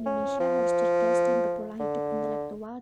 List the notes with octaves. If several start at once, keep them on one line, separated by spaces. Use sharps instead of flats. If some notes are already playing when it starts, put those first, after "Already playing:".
C#4
F3
D3